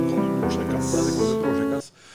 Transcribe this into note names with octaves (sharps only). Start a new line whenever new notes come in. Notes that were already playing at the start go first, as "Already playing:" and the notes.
Already playing: C3 E3
G3
E2
C3
E3
A3
C#4